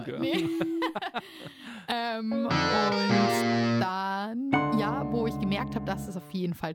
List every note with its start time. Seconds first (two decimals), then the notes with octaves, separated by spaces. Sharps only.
0.18 E4
2.31 C#4
2.51 F2 D3 D#4
2.69 B4 G#5
2.92 A#4
3.09 A#2 A#3 G4 G#4
4.53 C#2 D3 F#5 C6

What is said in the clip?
gell? Nee. ähm, und dann, ja, wo ich gemerkt habe, dass das auf jeden Fall